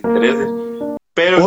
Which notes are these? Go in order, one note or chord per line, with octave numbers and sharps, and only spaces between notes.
A#3
A#3
D4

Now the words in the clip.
interese. Pero,